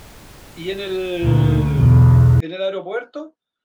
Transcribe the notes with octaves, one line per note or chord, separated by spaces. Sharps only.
D2 A#2
B1 E2